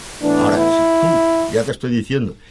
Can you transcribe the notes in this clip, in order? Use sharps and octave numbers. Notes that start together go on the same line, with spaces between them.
A2 E3 B3 D4
E4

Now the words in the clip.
Ahora, si tú, ya te estoy diciendo,